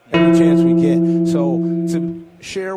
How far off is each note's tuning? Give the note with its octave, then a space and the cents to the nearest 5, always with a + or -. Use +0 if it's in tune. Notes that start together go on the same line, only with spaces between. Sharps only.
F3 -10 E4 +10